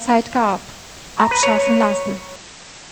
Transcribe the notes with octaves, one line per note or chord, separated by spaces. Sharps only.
A#5
B4
C#5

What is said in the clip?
Zeit gab, abschaffen lassen.